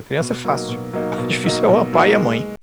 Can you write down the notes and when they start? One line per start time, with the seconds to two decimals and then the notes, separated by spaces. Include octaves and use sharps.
0.20 B2
0.45 F#3 A#3 D#4
0.69 B2
0.93 F#3 A#3 D#4
1.18 B2
1.44 F#3 A#3 D#4
1.68 B2
1.93 F#3 A#3 D#4
2.17 G#3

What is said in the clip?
A criança é fácil. O difícil é o pai e a mãe.